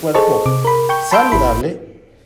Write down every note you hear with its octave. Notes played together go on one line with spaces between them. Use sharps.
G#4 A4 C5 D#5 A5 C#6
C3 D6
A#4 B5
G5 C#6 G6
A5 B5 C6 E6 G6 D7
G#1 E4 B5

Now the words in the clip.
cuerpo saludable